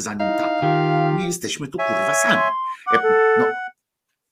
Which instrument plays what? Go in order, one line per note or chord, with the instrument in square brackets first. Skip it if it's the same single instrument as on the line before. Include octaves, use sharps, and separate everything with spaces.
[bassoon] D#4 [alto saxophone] E4 [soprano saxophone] F5
[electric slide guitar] D#3 [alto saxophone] F4 [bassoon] G4
[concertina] C#5 E5 G#5
[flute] C6
[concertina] F#5 [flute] D6
[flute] A4